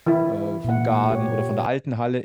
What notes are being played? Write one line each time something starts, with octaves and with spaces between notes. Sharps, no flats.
E3 E4
A#2 F#5
G4 C#5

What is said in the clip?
äh, vom Garden oder von der alten Halle.